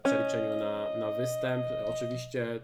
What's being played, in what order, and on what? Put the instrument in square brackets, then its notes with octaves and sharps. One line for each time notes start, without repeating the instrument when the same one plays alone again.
[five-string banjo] C#4 [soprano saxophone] D#5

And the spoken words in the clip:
przeliczeniu na, na występ. Oczywiście